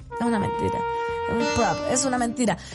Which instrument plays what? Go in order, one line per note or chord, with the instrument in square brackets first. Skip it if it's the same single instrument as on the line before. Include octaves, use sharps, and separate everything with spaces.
[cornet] A#4
[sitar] D4